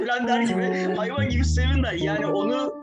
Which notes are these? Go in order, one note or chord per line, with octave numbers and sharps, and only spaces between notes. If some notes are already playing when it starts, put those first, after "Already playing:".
A#3
F#3
G#2
D#2
D#3
D4